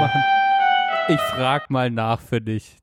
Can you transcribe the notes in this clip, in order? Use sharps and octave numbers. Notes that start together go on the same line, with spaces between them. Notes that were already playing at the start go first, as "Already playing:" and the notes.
Already playing: G5
F#5
E5
D#5